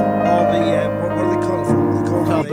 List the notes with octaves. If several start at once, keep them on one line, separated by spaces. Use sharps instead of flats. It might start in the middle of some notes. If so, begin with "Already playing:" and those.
Already playing: G#1 G#2 G3 C4 D#5 F5
D#5
F5
D5
D5
D5
C5
D#4
F4
G#1 G2 F3 A#3
D#4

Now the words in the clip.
all the uh, what, what do they call it? I forgot what they call Car them.